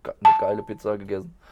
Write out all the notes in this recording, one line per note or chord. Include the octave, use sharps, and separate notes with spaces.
A5